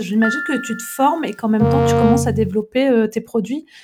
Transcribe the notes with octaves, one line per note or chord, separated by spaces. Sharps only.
F6 A6
F2 C#3 A#3